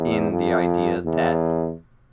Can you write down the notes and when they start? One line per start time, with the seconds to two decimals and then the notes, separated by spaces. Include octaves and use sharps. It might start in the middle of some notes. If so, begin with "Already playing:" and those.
Already playing: E2
0.31 F2
1.06 E2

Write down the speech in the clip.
in the idea that